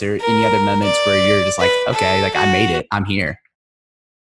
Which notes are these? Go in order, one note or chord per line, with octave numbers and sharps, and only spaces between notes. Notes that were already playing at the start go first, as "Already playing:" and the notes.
A#4
D5
B4
A4
F#4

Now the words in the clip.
there any other moments where you're just like, okay, like I made it, I'm here?